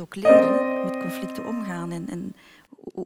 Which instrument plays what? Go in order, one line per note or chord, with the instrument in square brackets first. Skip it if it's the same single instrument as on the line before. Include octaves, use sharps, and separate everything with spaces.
[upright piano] C4 D5 D#5